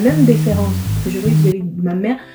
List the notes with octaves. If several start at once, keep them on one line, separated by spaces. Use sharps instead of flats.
D#3
F#2
G#1
B3
D#3